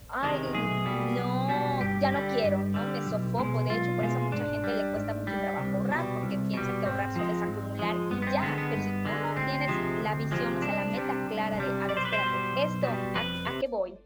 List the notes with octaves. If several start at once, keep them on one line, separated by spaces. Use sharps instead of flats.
C3 D#3 G#3
B1 G#4
B2 G3
B1
B2 G3
G2 G4
D3 G3
G2
D3 G3
B1
B2 G#3
B1 F4
B2 G#3
G#2 D4
G3
G#2
G3
C2
B2 G3
C2
B2 G3
G#2 C4
F3 G#3
G#2
F3 G#3
G2 B3
B3
C4
D3 G#3 B3
B3
G2
D3 G#3
D2 C4
C3 F3 G#3
D2
C3 F3 G#3
C2 D4
C3 G3
C2
C3 G3
B1 D5
C5
B4
C5
B2 G3
B1
B2 G3
F2 B4
C3